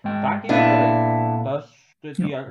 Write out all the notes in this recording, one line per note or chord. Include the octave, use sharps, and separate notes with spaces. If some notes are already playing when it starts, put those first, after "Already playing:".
G#2 G#3 G5
A#2 B3 D4 E4 A4 F5